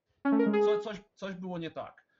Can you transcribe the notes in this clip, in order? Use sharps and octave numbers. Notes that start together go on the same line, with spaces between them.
C#4
A3
A#4
G#3
G#4